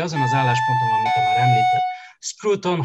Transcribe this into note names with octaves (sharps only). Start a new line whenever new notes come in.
A5
F#5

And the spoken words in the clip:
azon az állásponton van, mint a már említett Scruton,